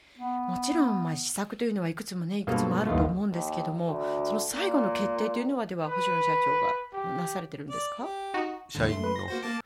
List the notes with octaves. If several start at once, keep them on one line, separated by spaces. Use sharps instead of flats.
B3
G2 B2 A#3 F4 A4 C5
G1 D#2 D#3 E3 F4
D#2
D2
A#2
B4
G4
D5
G4
D#4 F#4
E2 G2 D3
A3 C6
B4
A#6
A#3 F#4 C5
A#3 A5 D6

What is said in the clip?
もちろん、まあ、試作というのはいくつもね、いくつもあると思うんですけども、その最後の決定というのは、では、星野社長がなされてるんですか？社員の